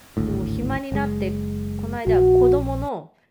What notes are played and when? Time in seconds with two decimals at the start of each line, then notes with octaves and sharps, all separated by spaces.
0.17 G#1 D2 A2
0.92 F#1 G#3
2.07 A#1 F#4